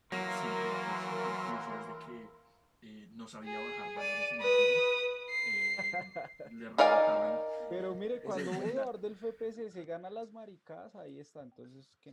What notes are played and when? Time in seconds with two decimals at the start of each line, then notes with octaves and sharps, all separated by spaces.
0.12 E3 F#3 A#3 A#4 C6
3.44 G#4
3.99 D5 D#7
4.41 B4 D#6
5.29 C7
6.78 D#4 A#4 D5 F5 G#5